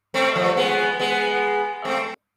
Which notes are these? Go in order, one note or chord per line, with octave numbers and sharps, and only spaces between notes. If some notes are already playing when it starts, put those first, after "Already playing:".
A3 C4
F3 A3
G#3 B3
G#3 B3
A3 C4